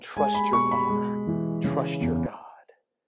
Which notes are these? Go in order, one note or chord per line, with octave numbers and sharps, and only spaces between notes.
G#3 G#5
B5
B2 C#6
B5
G#3
E3
C#3
E2